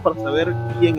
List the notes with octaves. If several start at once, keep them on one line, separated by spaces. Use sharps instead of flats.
A2
A#2
A#2